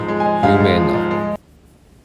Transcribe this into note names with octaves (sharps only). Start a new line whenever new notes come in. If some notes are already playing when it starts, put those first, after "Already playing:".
Already playing: G#2 F3
G#3
G#5
G#3
G#2 F5
G#2
F3
G#2
G#3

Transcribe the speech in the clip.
有名な